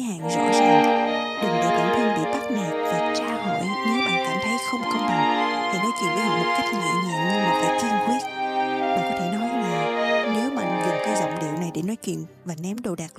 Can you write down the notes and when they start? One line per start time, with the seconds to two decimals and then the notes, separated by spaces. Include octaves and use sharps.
0.22 A#3 D4 G#4
0.52 G5
1.08 D#5
1.38 A#3 F4 G#4
1.66 D#5
1.95 D#5
2.24 D5
2.52 A#3 D#4 G#4
2.80 D#5
3.38 F5
3.66 C4 G4 C6
3.95 D6
4.24 C6
4.81 A#3 D4 F4 G#4 C6
5.10 A#5
5.39 C6
5.97 A#3 F4 G#4 C6
6.83 C6
7.11 C4 D#4 G#4 A#5
7.69 G#5
8.26 C4 D#4 G4 G5
8.83 F5
9.41 A#3 F4 G#4
9.70 D5
9.98 D#5
10.27 D5
10.55 C4 D#4 G#4 D5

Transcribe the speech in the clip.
hạn rõ ràng. Đừng để bản thân bị bắt nạt và tra hỏi nếu bạn cảm thấy không công bằng. Hãy nói chuyện với họ một cách nhẹ nhàng nhưng mà phải kiên quyết. Bạn có thể nói là, nếu mà anh dùng cái giọng điệu này để nói chuyện và ném đồ đạc